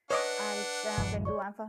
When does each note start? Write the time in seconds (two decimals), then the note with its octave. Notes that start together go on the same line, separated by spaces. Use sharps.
0.11 D4 B4 C#5 D#5 F#5 D6
0.97 D1 F#2 E3
1.25 C#5 D5 C#6